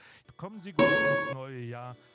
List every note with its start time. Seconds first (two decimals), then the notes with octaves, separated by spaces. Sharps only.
0.79 C#5